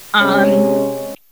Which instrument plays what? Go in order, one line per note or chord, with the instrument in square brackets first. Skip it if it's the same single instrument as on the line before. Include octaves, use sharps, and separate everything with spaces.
[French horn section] C3 G#3 C#4 C#5